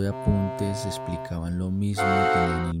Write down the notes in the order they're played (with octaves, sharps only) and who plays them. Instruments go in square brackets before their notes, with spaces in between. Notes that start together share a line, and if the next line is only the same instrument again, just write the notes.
[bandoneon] C3
[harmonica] C4 D#4 F#4 [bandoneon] A4 F5 F#5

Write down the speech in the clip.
de apuntes, explicaban lo mismo, tenían el